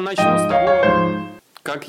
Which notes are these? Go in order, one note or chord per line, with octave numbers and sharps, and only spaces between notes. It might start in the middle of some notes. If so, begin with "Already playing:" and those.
G#2 F3 D#5 G5
C#5 F5
C#5 F5
G#2 F3 C5